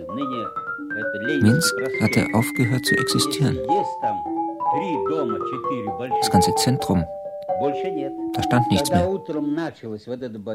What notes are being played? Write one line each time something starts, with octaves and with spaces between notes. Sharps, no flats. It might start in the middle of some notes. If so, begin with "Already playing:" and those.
Already playing: C5
D5 C#6
D#6
A#4 D#6
E6
A#4 E6
F6
D4
G6
C#5 F#6
F4 G6
B4 F#6
F6
G4
B6
F#4 C7
C#7
C7
D4 C#7
B6
D4 C7
C7
D4 B6
G4 A#6
E6
D#4 D#6
D6
G4
C5
G#5
F#4 A5
F#4 G#5
E4 G5
G#5
D5
B5
G#5
B4 A5
A5
G4 A#5
E6
F4 E6
E6
A#4 D#6
D6
B4 C#6
F#4 G5
A4 G#5
G5
A4 G#5
A5
A#4 G5
D5 G5
D5
D5
C#5 F#5
G4
E4
E4
F#5
D#4 G5
G#5
D#4
A5
C#5
A#4
D#4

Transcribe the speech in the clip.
Minsk hatte aufgehört zu existieren. Das ganze Zentrum, da stand nichts mehr.